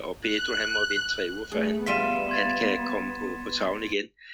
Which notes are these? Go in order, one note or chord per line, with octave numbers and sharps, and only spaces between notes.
F#6
A3 G#4
G3 B3 F4 E5 B6 D#7 E7
C6 G#6 A6